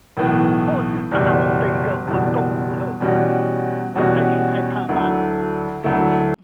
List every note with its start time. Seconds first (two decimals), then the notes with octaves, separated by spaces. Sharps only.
0.17 B1 A2 E3 B3
1.11 F#1 E2 B2 G3
2.05 F#1 E2 B2 G3
3.00 E2 B2 G3 C#4 F#4
3.95 E2 B2 G3 C#4 F#4
4.89 D2 D3 F#3 A3 E4
5.84 D2 D3 F#3 A3 E4